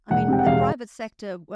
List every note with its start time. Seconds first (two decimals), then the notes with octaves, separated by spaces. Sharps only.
0.10 E1 F#5
0.28 C3 G5
0.39 F#5
0.46 E1 F5